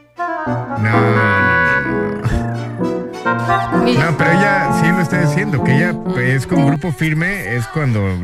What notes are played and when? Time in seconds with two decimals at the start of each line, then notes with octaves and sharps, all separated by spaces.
0.19 F4
0.27 E4
0.36 D#4
0.46 B2 D4
0.69 C#4
0.82 G#4
0.92 G#3 B3 E4 F4 G4
1.15 B4 C#5
1.40 B2
1.85 G#3 B3 E4
2.32 A#2
2.78 F#3 B3 E4
3.25 A#2 A#4 C5
3.48 F4 G4
3.72 F#3 B3 E4 F4
3.95 D#4
4.18 D3 C#4
4.65 F3 A3
5.12 D3
5.58 F3 A3
6.05 F#3
6.52 A#3 C#4 E4